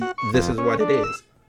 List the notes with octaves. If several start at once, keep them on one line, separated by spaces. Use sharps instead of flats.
F#4
C#6
F2
C#4
D4
E6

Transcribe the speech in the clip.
this is what it is,